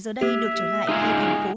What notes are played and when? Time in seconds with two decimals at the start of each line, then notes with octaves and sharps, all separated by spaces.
0.21 A#3 G4 E5
0.89 G#3 D#4 F4 G#4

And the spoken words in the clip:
giờ đây được trở lại khi thành phố